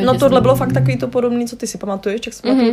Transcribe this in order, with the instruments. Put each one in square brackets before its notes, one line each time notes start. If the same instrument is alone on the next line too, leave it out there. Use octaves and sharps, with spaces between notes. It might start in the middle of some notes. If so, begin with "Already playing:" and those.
[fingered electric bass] B2
F#3 C4
B2
F#3 C4
C3